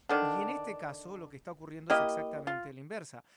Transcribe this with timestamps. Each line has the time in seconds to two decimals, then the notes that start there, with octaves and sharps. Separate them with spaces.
0.09 D3 D#3 D4
1.90 A#3 E4 G4 D#5
2.47 F4